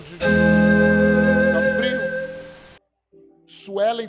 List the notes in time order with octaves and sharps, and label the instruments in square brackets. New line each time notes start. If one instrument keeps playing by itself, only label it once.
[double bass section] E2 E3 G#3 [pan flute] C5